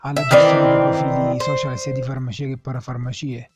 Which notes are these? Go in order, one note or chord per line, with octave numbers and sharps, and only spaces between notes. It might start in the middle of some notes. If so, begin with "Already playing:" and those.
E5
D#3 E3 C4 D5
C5